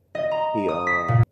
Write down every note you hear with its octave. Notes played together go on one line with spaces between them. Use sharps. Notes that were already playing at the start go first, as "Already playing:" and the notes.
D#5
A#5
D#6
B6
A#2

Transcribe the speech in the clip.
He uh